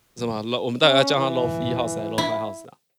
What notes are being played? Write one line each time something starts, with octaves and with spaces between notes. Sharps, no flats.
C#4
E3
E4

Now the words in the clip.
什么 low，我们到底要叫他 low-fi house 还是 low-fi house 啊？